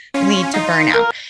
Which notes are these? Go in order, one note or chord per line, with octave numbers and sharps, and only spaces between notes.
C#4 F4
D#4 F4
A#4